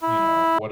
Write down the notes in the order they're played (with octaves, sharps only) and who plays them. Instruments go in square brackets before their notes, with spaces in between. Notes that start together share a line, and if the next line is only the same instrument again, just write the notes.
[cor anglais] E4